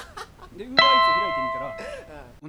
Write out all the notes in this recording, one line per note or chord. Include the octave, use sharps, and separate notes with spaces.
E5 C6